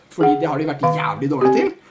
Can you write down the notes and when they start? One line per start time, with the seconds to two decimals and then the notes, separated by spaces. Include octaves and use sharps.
0.21 G#4 F#5
0.83 D#3 F5
1.41 C4 G4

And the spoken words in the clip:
Fordi det har de vært jævlig dårlige til.